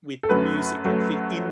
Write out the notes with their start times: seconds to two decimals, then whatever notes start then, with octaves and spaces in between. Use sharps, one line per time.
0.23 A4
0.29 F#2 F#3 A3 B4
0.85 F#3 A3